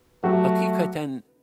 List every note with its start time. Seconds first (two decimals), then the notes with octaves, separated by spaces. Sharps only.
0.23 F#3 A3 F#4 G4